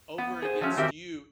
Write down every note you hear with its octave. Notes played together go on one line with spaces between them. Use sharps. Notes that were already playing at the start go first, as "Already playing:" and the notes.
B3
G#4 C5
F3 F#3 A3 C#4
D#3 C4 G4 E5